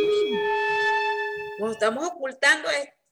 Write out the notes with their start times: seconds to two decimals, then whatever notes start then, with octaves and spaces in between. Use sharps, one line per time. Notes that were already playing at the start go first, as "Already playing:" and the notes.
Already playing: G#4
0.32 A5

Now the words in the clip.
mismos? Cuando estamos ocultando,